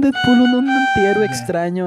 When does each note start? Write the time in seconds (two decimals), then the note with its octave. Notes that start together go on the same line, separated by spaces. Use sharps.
0.14 F#5
0.67 G5